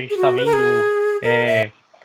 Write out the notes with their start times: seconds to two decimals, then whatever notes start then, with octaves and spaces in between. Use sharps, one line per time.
0.10 G#4
0.17 F#4
0.38 B4
0.46 A#4
0.53 G#4
1.24 A#4
1.46 E5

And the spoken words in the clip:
a gente está vendo. É,